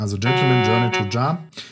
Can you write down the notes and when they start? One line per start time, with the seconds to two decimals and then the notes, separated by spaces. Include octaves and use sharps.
0.25 F#3
0.92 F#3